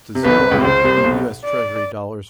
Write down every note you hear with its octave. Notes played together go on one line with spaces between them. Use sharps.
C3
B1 B2 B4
C2 C3
C#2 C#3
C3
C#2 C#3 C5
C2 C3
A#2
B1 B2
D5